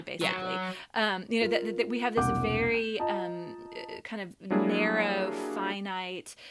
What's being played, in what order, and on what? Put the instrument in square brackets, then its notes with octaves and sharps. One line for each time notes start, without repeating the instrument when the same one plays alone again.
[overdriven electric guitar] F#3
[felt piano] F4 A#4
E1 C2 A#3 F#5 D6 G6
E7
F4 D#5 A5 A#5
[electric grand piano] F#3 G3 A#3 D4 E4 G#4